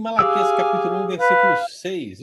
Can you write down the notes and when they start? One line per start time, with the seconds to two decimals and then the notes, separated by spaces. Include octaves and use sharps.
0.19 G4 G#4 F5 G#5 E6
1.20 B4 F5